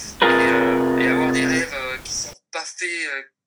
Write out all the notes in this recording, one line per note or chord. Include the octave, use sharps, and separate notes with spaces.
C3 F4 G#4 A#4 B4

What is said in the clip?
Et, euh, et avoir des rêves qui sont pas faits, euh,